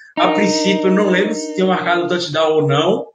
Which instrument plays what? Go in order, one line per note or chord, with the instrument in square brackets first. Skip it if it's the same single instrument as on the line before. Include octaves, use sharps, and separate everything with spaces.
[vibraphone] D4 A#4 [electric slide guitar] D#4